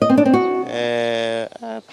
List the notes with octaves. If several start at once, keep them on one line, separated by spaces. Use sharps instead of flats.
D#5
C4
D4
C4
F#4